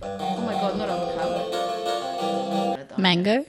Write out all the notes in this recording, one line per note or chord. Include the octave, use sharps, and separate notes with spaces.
G2
D#3 F#3
G2
D#3 F#3
E2
C3 F3
E2
C3 F3
A3
D4 F4 A#4 C#5
A3
D4 F4 A#4 C#5
C3
E3 G3 A#3
C3
E3 G3 A#3